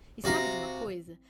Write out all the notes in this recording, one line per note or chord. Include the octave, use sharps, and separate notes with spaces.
C3 F#4 F5 A#5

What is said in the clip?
E sabe de uma coisa?